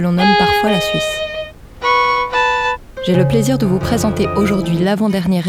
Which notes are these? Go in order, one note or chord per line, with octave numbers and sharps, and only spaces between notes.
G#4
D#5
B4 C#6
B4 A5
C5
C#3
D2
F2
F2
D#5
E4
A3